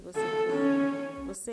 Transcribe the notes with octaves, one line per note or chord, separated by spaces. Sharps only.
A4
C#4